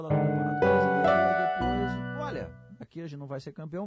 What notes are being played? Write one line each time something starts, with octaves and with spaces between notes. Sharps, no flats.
G#2 D3 D#3 F#5
F#2 G3 C#4 B4
D5 E5
B1 B4 F#6